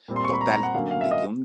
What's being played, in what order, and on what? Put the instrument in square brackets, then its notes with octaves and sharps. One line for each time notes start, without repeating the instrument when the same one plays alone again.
[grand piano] A#2 G3 C4
C6
C#6
B5
A#5
A#5
F#5
D3 F#3 A#3 C#4 F5
F5
E5
D#5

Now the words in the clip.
Total, de que un